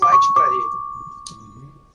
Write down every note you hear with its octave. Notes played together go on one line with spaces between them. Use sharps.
D6
C#6
D6